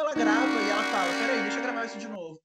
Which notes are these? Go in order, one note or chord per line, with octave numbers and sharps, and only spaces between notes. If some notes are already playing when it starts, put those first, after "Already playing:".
G3 A#3 C#4 D#4 F#4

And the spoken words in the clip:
ela grava e ela fala: peraí, deixa eu gravar isso de novo.